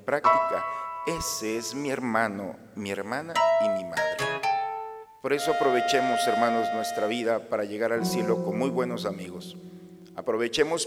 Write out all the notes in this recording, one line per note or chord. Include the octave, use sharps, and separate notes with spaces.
E5 B5 C#6 E6
E5 A#5 B5 A#6
A#4 D#5 G#6 A#6
C#3 E3 G#5
A4 G5
D#5 F5
F3 F#3 C4 E4 F#4